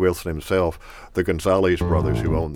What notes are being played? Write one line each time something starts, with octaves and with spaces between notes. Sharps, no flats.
F2
A1
G1